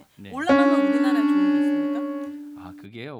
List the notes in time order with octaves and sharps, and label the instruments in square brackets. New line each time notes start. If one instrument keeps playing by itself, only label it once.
[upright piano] C#4 [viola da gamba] D4